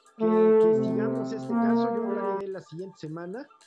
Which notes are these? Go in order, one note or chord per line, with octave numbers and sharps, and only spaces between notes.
A3
C3
A#3
G3